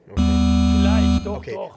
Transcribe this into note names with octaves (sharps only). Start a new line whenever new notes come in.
D#2 G3 B3